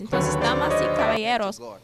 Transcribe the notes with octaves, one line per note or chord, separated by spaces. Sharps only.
D#2 D3 F#3 B4 C#5
C5 D5
C#5 D#5
D5 E5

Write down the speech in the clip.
Entonces, damas y caballeros,